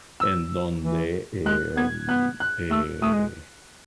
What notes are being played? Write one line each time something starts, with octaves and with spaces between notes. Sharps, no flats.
E6
E3
G#3 F#6
B3 G#6
B3 F#6
F#6
A3 E6
A3 D#6
G#3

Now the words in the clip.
en donde eh, eh,